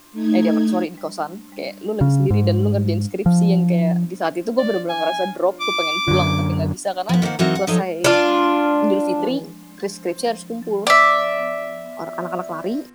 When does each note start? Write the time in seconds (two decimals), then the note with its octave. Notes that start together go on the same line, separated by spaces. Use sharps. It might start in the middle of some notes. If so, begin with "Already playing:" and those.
0.13 A3 D#4 G#6
2.01 C#3
2.30 G#2
3.26 F3
4.58 D5
4.89 G#5
5.61 D6
6.08 F#2 D3
7.09 F3 B3
7.22 D#3 A#3 C5 F#5
7.39 E3 F#3 C4 D#4 F#4 A#4
7.55 F#5
7.67 F3 F#3 D#4 A4 C#5 D#5
8.04 D4 F4
10.87 D5 E5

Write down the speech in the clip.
Eh di apart sorry di kosan. Kayak lu lagi sendiri dan lu ngerjain skripsi yang kayak di saat itu gue bener-bener ngerasa drop gue pengen pulang tapi nggak bisa karena selesai Idul Fitri skripsi harus kumpul. Orang anak-anak lari